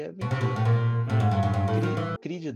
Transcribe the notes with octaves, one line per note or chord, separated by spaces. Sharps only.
B2
C3
B2
A2
A#2
A2
G#2
G2
F#2
G2
A2
D#3
E3